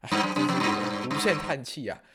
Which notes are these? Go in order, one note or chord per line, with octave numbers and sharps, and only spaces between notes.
G2
F#2
F#2
F2
G2
G2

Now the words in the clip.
哎，就是无限叹气啊！